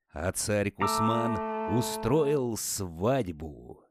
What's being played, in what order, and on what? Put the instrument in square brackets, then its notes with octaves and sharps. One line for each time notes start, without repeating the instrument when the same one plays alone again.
[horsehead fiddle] A3 [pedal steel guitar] A#5 D6 E6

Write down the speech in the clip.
А царь Кусман устроил свадьбу.